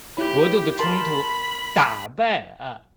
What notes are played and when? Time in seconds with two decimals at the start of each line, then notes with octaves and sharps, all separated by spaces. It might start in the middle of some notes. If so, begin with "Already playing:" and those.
0.17 E4 G4 C#5 B5
0.79 A#4 A5 B5 C6